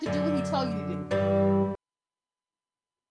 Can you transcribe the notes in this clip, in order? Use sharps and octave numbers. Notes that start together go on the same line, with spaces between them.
F#2 D3
G2 E3 G3